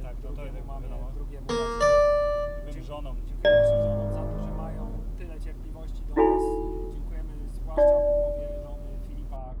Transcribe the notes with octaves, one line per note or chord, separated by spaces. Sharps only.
A#3
D5
G#1 D5
D#4 E4 F#4 A4 G#5 B5
D#4 D5